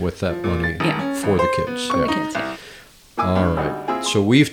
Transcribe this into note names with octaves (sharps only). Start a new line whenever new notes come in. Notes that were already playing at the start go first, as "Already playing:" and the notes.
F3
A#2
A6
D#1
C#4
G#1
C5
B3
C#6
D#4
C2
A#3 E4 G#5 D6 E6
G2
G#1 D2 G3 D#4 F#4
C4 E4 F4 G#4
G#4 C6